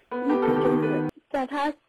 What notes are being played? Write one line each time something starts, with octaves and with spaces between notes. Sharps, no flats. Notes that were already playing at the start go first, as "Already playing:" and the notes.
B3
B3 G4
A4
D#3
G4
D#3
B3 B4